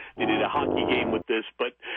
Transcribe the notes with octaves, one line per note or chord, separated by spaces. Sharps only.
D#2 A2 C#4 F#4
G#1 F2